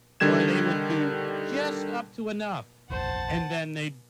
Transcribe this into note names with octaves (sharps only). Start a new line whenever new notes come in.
D3 D#3 G3 G#6 E7
F1 A#1 D#2 C5 F#5 A5